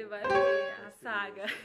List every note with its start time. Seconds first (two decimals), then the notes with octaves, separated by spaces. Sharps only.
0.24 C5
0.30 G4
0.35 C#5